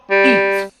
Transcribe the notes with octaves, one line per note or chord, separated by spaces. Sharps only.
G3